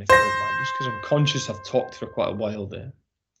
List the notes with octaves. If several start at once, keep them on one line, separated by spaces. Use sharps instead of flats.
C5 A#6